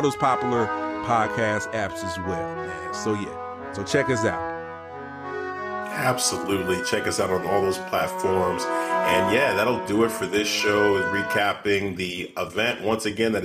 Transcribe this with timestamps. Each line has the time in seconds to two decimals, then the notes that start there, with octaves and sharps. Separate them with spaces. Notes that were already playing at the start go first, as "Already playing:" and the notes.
Already playing: G#4
0.21 B3
0.54 D#4
0.88 G#3
1.21 B4
1.56 A3
1.88 E4
2.21 E3
2.55 F#4
2.89 G#3
3.23 B3
3.56 C#3
3.89 E4
4.23 E3
4.56 B3
4.90 C#3
5.23 F#4
5.57 G#3
5.91 B3
6.23 E3
6.57 B4
6.91 B3
7.25 F#4
7.58 F#3
7.92 F#3
8.25 B3
8.58 E4
8.91 F#3
9.25 E4
9.58 F#3
9.92 A3
10.26 G#2
10.59 B4
10.92 A3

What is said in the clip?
those popular podcast apps as well, man. So yeah, so check us out. Absolutely. Check us out on all those platforms. And yeah, that'll do it for this show is recapping the event once again that